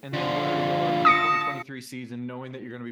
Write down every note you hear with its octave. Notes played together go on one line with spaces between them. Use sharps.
D3 F3 F4
A5 D#6 A#6 C#7